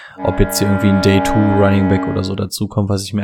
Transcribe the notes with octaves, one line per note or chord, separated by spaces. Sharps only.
F#2 G3 C#4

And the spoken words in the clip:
ob jetzt hier irgendwie ein Day 2 Running Back oder so dazukommt, was ich mir